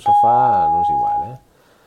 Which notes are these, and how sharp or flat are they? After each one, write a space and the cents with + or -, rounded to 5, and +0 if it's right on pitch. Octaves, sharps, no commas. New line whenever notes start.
G#5 -15